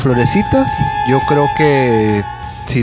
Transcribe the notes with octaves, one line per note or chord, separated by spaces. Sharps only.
G#5 A5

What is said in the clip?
florecitas. Yo creo que si